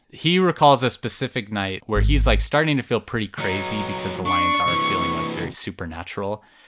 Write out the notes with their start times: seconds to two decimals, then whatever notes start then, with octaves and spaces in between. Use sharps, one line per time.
1.96 G#1
3.38 F#3 D#4
4.25 D4 C#6
4.67 C3 E3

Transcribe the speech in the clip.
he recalls a specific night where he's like starting to feel pretty crazy because the lions are feeling like very supernatural